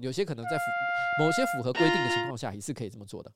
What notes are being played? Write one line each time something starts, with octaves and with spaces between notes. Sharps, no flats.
F5
F4 A#5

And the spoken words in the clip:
有些可能在符某些符合规定的情况下，也是可以这么做的。